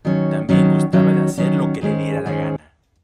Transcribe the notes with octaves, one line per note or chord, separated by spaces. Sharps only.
D#3 F#3 C#4
D#3 F#3 C#4
D#3 F#3 C#4
D#3 F#3 C#4
G#2 D#3 G#3 C#4
G#2 D#3 G#3 C#4